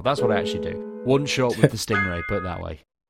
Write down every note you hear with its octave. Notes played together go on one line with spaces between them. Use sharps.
G#3 A3 B4
D#6 F#6 G#6 C7